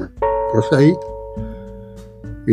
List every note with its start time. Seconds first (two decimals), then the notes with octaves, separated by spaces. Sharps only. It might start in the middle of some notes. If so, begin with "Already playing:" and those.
0.22 A4 C#5 A#5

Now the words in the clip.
cosas ahí. Y